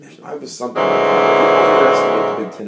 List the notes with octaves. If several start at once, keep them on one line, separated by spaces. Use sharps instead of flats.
A#2 D3 E3 F#3 G#3 C4